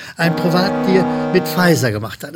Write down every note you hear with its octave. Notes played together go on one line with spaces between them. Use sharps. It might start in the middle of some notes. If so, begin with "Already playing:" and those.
D#3 B3 C#4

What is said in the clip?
ein Privatdeal mit Pfizer gemacht hat.